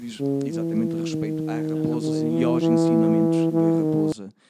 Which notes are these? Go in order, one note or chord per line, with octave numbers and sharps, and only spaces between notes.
C#3
E3
D#3
D#3
E3
E3
E3
D#3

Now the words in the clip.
diz exatamente respeito à raposa e aos ensinamentos da raposa